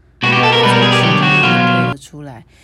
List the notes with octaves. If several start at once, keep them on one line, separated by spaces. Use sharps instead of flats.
B2 G#3 B3 F#4
G4
A4
A#4
B2 G3 B3 B4
A#4
G#4
G4
D3 F#3 A3 G4
F#4
B2 F#3 B3 F4